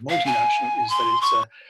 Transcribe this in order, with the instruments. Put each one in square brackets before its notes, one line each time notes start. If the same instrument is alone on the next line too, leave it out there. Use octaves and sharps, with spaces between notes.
[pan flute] F5
G#5
C6
C#6